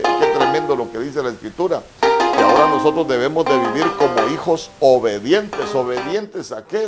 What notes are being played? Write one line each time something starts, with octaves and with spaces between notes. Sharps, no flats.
F4 G#4
G4 A#4
F4 G#4
G4 A#4
F4 G#4
C#4
C4 D#4
F4
C4 D#4
C4
G#3
G3
F3
G3
G3
G#3
G3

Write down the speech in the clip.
qué, tremendo lo que dice la Escritura que ahora nosotros debemos de vivir como hijos obedientes. ¿Obedientes a qué?